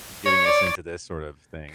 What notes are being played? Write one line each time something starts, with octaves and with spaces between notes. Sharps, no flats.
C#5
D5